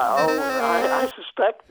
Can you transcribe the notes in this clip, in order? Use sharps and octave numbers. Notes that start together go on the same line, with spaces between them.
C4
C4
C#4
C4
A#3
C4